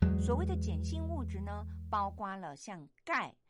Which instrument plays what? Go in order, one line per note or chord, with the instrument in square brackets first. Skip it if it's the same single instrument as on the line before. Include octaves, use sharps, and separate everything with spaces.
[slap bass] E2 F#3 G#3